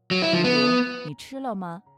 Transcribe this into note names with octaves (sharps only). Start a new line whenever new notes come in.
F#3
E4
F3
B3